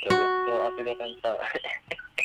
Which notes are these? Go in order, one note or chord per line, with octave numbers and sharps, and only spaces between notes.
F#4